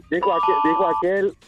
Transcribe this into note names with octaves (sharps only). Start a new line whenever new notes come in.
B5
D6
A5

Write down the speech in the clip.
Dijo aquel, dijo aquel,